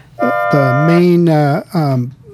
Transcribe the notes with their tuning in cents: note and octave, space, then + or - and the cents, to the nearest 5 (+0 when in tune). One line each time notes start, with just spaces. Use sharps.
B4 +45 D5 +40 F5 +0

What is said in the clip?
uh, the main uh, um,